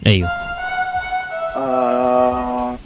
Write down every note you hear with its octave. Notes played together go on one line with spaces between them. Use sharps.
F5
F#5
F#5
E5
E5
D#5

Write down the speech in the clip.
أيوه. آه